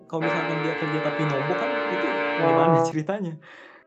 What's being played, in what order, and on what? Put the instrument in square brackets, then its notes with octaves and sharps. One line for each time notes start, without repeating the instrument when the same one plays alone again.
[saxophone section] A#2 D3
[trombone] E3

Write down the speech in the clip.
Kalau misalkan dia kerja tapi nombok kan itu gimana ceritanya?